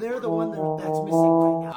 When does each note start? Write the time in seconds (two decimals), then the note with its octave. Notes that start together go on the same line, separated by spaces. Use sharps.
0.25 E3
0.54 D#3
0.82 D#3
1.10 E3